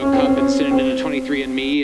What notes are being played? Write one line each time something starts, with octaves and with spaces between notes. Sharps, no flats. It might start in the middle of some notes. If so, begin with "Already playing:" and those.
C#4
C4
C4
C#4
C4